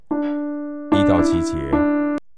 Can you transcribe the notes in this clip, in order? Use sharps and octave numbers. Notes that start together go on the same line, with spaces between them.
D4
D4
E4
D4